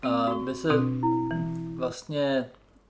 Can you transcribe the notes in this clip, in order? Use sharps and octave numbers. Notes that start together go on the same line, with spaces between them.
C4
F#4 C#6
B2 C4 D4
E4
E3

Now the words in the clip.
by se vlastně